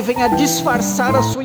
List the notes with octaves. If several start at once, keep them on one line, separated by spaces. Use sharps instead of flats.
A#5
A5
E3 G5
G3 D4
A2 C6
A#5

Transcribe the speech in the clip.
venha disfarçar a sua